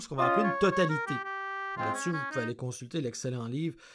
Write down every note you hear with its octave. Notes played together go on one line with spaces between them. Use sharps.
C#4 F4 D#5
C#5
C#5
A#4
G4
G4
G#3 C4 F4
C#4
C#4
D#4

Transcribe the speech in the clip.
ce qu'on va appeler une totalité. Et là-dessus, vous pouvez aller consulter l'excellent livre